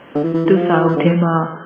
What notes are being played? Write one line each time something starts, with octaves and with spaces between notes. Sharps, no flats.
D3
E3
E3
E3
F3
E3
D3
E3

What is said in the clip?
သူစာအုပ်ထဲမှာ